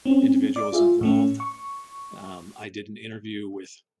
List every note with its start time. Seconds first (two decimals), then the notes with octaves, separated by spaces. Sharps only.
0.06 C4 C#4
0.56 D5 D6
0.73 F4 G#4 E5
1.01 A2 A3 C#4
1.40 C#6